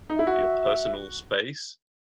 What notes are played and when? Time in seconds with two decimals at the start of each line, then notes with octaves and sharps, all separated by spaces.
0.10 D#4
0.15 E4 E5
0.27 F#4